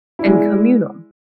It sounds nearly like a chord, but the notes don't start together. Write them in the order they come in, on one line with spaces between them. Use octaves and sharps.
E4 D5 G#3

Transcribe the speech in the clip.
and communal.